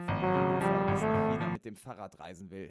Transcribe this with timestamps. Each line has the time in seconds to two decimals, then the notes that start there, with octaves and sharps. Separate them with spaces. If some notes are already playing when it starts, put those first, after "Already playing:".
Already playing: F3
0.08 G#1
0.22 F#3
0.34 C#3
0.61 F3 G3
0.88 G#1
1.01 A3
1.14 G#1
1.40 F3